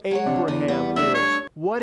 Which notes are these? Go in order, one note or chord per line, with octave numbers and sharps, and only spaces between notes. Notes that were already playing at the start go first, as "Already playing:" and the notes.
F#3 F#4 C#5
C3 D4
E2 D#4
G3 B3
A3 D4 E5
C#5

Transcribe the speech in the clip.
Abraham is. What